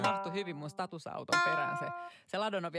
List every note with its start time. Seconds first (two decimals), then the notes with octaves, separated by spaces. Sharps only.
0.04 G3
1.32 F4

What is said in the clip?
Mahtui hyvin mun statusauton perään se, se ladonovi.